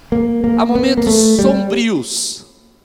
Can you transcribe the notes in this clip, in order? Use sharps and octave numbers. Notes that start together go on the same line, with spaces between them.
A#3
A#3
B3
A#3
A3
G3